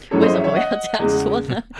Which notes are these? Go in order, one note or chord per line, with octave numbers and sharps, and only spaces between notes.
G#1 F#2 E3 G#3 C#4 A4 C#5
C5 D#5
C#5 E5
C#5 E5
D#5 F#5
E2 C#3 G#3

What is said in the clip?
为什么我要这样说呢？